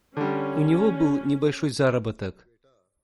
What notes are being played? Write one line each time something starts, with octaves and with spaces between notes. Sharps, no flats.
D3 G3 C#4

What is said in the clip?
У него был небольшой заработок.